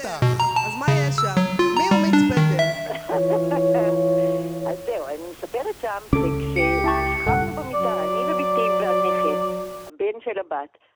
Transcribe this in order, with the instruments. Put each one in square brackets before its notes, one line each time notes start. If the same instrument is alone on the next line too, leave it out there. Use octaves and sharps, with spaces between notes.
[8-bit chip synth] B2
A#5
A5
C#3
E6
F#3
F4
A#5
G3
D4
D#3
E5
[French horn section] E3 F4 C#5
[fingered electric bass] C#2 C#3 C#4 [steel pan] A4 D6
[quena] G4 [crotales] C#7 D7
[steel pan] E4 A5 C#6
[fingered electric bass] B1 G2 C#3 [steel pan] A4 [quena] F#5
[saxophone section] F#3 D5